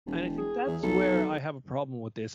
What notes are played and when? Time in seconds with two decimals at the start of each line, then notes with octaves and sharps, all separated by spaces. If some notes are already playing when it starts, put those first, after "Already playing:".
0.06 E1
0.38 G#4
0.67 E2
0.83 B1 A4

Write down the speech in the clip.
And I think that's where I have a problem with this.